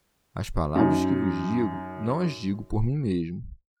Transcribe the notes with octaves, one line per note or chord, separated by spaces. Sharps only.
F#2 D#4